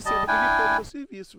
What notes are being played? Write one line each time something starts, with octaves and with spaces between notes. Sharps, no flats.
G3 D#5 A5
D4 E4 G5 G#5